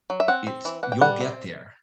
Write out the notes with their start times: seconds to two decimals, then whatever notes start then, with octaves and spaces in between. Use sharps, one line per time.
0.10 F#3
0.20 E5
0.28 C4 F#5
0.47 C4
0.65 E3
0.83 E3 F#5
0.92 G5
1.01 G3 F#5
1.21 C4